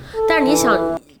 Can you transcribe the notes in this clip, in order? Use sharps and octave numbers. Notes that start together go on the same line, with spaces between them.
A4
E3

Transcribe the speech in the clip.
但是你想。